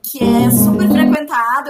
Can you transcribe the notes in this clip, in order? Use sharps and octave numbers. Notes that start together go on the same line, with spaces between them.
G3 A#3
B2 C4
G#3
G#3
B3 D4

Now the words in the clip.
que é super frequentado,